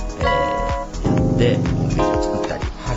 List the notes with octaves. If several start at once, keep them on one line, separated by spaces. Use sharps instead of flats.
C#5 F5 B5
G#2 B2 D3 F3 G#3 C4
D#4 F4 G#4 C5